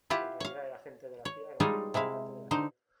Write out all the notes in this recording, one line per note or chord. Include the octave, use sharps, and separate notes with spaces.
E4 F4 G4 F#5
C#5 F5
C#5
G3 G#3 D#4 F4 G#4 A4
C3 G#3 E4 F5
D3 D#4 C5